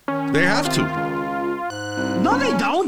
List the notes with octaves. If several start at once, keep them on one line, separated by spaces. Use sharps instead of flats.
D#3 C#4
C3 F4
C#2
G#2 F#6
C2
G1 C#4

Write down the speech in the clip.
They have to. No, they don't.